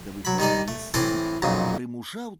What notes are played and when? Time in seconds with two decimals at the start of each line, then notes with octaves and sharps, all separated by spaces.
0.25 F#3 B5
0.38 D#3 G3 D#4 D5
0.68 A3
0.94 A2 E3 C4 A4 C5 D6
1.42 B1 F2 A#2 C#3